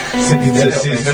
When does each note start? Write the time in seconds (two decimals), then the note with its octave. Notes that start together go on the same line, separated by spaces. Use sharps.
0.14 B3